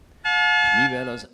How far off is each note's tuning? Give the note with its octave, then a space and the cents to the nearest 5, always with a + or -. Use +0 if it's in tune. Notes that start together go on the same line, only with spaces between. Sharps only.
F5 +40 A5 -35